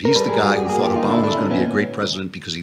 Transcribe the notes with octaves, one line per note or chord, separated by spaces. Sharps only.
A#4
G3 A4 B4
G#4 A#4
G2 F#4 G#4
F#4 G#4
G4
A#3 F#4 G#4
F4 G4
D3 D#4 F4
D4 E4
A3 D4 E4
C#4 D#4
A#2 B3 C#4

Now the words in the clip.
He's the guy who thought Obama was going to be a great president because he